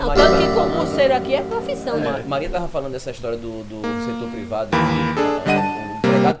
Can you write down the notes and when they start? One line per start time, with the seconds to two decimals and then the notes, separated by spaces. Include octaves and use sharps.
0.16 A1 F#2 D5 E5
3.84 A#3
4.72 D#2 E3 A#3 B5
5.17 D4 G#4 A4
5.46 D3 G3 D4 D#5 F#5 D#7
5.58 A5
6.04 C3 G3 A#3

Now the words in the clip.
Não, Maria tanto que falando- concurseiro aqui é profissão, Ma- né? Maria estava falando dessa história do, do setor privado, que a- a- o, o empregado